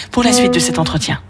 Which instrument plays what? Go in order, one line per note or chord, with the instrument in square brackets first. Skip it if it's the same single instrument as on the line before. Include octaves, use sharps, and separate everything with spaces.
[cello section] B3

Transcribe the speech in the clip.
pour la suite de cet entretien.